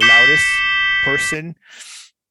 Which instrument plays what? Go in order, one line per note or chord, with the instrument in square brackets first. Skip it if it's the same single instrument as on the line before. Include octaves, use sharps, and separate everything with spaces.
[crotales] D6 G6 B6 C#7 E7 G7